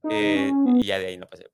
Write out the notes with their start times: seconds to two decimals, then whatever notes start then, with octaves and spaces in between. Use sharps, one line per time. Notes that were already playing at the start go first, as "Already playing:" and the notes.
0.04 D#4
0.35 C#4
0.66 B3